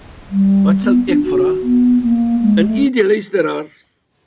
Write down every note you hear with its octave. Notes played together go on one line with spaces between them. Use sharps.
G3
B3
D4
F#4
B3
A#3
G#3
A3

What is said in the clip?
wat sal ek vra? In u die luisteraar